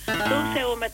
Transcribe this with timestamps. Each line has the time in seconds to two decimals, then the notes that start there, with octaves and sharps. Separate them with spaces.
0.08 A3
0.14 E3
0.20 G#3
0.25 A2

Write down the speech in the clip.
Zo zijn we met